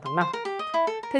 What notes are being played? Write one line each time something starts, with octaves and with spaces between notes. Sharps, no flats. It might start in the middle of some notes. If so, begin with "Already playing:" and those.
C6
C5
A#4
G4
D#5
E4
A4
A#4